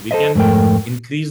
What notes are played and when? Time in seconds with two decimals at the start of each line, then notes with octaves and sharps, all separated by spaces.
0.11 A4 C5 D#5 E5
0.35 F2 G#2 A3 A#4 G5